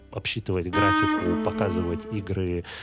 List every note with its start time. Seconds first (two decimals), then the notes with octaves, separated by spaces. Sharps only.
0.74 D#4
1.21 A3